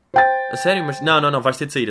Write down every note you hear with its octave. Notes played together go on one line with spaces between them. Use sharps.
C5 G5 A6